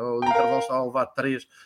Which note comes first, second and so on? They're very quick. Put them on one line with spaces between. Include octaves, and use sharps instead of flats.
G5 A#5 F5 A#4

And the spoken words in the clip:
O intervalo estava a levar três